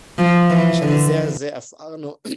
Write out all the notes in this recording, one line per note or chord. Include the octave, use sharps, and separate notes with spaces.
F3
E3
D3